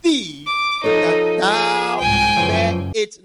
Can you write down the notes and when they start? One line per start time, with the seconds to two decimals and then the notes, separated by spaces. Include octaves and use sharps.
0.47 D6
0.84 F3 D#4 A4 C#5
1.49 G#4
1.99 C2 G#2 G5 G#5
2.36 F#1 F#2 C#3 E3 F3